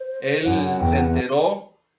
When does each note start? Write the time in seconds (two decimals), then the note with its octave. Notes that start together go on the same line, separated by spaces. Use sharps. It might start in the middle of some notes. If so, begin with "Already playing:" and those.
Already playing: C5
0.45 F#2 F#5
0.80 E2 G5
0.98 F#5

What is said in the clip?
Él se enteró